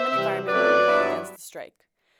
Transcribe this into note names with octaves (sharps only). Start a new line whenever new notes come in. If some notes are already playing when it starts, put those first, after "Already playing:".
Already playing: C5 E5
C3 E3 G3
F#2 F#3 A3 C4 B4 D5
G2 F#3 B3 E4